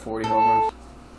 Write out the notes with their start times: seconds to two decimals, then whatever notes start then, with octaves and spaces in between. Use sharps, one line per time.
0.24 A4